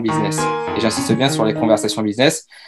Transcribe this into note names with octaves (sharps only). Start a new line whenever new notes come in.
D#3 A#5 C#6
A#3 G#5 C6
F2
C#4
D#3
D#4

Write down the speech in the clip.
business? Et j'insiste bien sur les conversations business